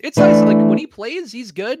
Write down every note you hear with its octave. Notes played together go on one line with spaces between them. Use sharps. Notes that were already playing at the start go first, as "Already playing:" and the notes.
E3 A3 D4